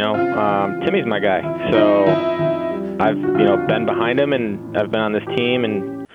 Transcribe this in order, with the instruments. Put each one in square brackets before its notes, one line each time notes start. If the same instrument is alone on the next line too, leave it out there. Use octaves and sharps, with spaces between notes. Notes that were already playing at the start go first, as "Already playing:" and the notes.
Already playing: [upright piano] C4
[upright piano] C#3 [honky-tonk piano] F4
[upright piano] E3
G3
E3
[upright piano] F2 [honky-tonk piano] E4
[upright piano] F2 [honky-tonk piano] D#4
[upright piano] F2 [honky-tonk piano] E4
[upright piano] F2
G3
D3
[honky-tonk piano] F#4
[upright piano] F2 [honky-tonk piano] F4
[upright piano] F2
E3
A2
A2
E3
[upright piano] E3 [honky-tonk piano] G4
[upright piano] C#4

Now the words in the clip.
know, um, Timmy's my guy. So I've you know been behind him, and I've been on this team, and